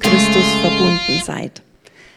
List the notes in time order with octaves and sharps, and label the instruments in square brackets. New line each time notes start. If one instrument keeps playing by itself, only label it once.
[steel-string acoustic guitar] C#3 G#3 A3 [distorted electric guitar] F4